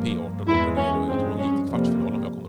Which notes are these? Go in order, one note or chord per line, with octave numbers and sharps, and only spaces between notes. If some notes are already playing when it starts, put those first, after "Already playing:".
Already playing: G2 F3 A#3
E2 E3 G#3 E4
C#4
G2 F3 G#3 C4
C#4
F2 C3 G3 A#3